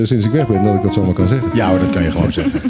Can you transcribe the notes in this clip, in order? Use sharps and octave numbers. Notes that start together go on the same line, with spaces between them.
E4
F4
F#4
F#4
F4
D#4
E4
E4
D#4
C#4